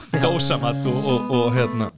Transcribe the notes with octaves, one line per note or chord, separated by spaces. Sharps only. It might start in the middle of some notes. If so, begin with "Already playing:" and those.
C#3 G#4
C#3
C#3
G#3
B3
B3
A3